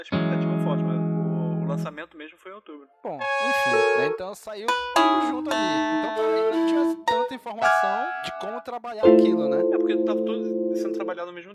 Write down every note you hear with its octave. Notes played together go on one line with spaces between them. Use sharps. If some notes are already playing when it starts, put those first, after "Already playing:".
E3 F#3 G#3 C#4
C#5 G#5
F#4 A4 A#4
B4
C#4 D#4 E4 G#4
A3
A4
E4
B4 A#5
E5 F#5 G#5 D6 F6 G#6
A3 E4 F4 A4 C5